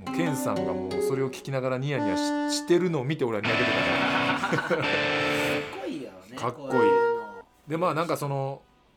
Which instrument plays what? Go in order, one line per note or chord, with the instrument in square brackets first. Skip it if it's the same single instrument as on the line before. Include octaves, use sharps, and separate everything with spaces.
[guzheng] C4
D4
F#3
G#4
[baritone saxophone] D4
[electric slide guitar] A3 B3 C#4 A4 D5 E5
D4 A4 A#4 C5 D5
[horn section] A#4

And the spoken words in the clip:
もうケンさんがもうそれを聞きながらニヤニヤししてるのを見て俺はにやけてたね。いやかっこいいよねかっこいい。でまあなんかその